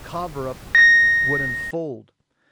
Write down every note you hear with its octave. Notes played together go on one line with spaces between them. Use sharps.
A#6